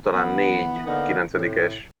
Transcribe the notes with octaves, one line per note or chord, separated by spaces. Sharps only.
E3 B3
D3 A#3 B3 D#4
A2 C3